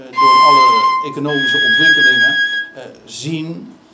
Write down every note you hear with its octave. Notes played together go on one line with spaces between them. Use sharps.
C6
G#6